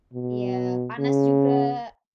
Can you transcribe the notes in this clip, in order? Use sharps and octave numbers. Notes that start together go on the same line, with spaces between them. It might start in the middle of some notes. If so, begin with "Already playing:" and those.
B2
C#3